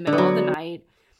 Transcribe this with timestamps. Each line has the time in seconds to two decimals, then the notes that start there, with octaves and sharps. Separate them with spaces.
0.07 D3
0.13 B3
0.18 F#3